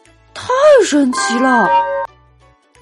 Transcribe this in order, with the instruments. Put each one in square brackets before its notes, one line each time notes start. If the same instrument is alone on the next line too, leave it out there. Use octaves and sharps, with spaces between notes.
[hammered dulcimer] G4 C6
[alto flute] C#5 [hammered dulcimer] A#5